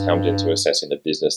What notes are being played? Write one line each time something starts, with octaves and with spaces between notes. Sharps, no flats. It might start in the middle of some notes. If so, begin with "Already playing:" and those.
Already playing: G2